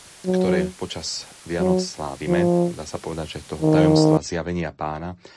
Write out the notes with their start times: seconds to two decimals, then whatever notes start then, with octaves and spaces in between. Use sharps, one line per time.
0.25 F#3
1.60 F#3
2.27 F3
3.61 D#3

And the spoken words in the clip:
ktoré počas Vianoc slávime, dá sa povedať, že toho tajomstva zjavenia pána